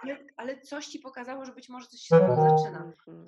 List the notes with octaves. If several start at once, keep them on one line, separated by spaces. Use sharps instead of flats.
E3
F#3
B2
D#3